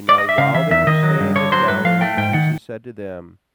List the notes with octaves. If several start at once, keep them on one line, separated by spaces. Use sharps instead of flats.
D5
D#5
E5
C#3 F5
E3 E5
E2 E5
D#3 D#5
F#3
G2
D3 C#5
F#3 C5
G2 B4
F3 F5
A3 G5
G#2 G5
D#3 F#5